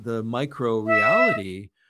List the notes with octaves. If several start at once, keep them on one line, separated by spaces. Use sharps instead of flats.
E5